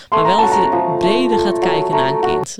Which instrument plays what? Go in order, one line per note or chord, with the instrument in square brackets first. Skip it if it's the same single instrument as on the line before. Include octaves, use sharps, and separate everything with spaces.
[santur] A3 [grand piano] C6
[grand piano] A#5
[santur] F#4 [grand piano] A5
[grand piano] A#5
[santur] F3
A3
A4
F#3
[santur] A3 [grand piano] A#5
[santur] F#4